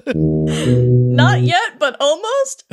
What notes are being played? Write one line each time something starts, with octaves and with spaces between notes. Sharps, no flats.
D#2
B2
B2